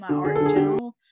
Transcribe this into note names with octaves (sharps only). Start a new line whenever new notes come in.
D3
D3 G#4
D3 A4
G#4
D3 G4